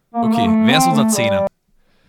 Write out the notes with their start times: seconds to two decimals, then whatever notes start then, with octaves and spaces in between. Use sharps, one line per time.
0.14 A#3
0.23 A3
0.35 A#3
0.46 A3
0.69 C4
0.91 A3
1.14 G3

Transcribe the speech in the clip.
Okay, wer ist unser Zehner?